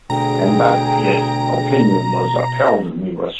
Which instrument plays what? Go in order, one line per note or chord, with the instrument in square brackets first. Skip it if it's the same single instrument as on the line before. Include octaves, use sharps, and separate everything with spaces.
[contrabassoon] D2 [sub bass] B2 [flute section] G#4 G5 [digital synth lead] A#5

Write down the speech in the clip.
And that yes. opinion was upheld in the U.S.